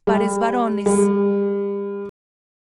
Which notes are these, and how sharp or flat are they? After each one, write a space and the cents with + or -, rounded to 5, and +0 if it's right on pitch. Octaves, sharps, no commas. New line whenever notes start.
G3 +30
G3 +40